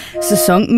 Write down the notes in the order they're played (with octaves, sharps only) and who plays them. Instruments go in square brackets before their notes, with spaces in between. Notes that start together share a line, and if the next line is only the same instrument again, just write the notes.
[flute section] F4 D#5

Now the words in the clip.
sæson.